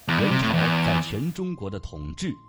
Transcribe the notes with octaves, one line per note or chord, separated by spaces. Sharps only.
E2
G2
C3
A2
E2